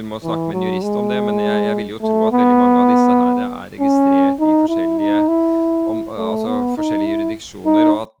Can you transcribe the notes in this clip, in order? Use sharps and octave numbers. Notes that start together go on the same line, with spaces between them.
E3
F#3
G#3
A3
B3
C#4
D#4
E4
D#4
E4
A3
B3
D#4
E4
D#4